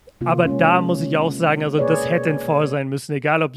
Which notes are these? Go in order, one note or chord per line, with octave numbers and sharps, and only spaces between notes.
C3 A#3 F4
G#3 A#3 C#4
B2 A#3 G#4 B4 C#5 D5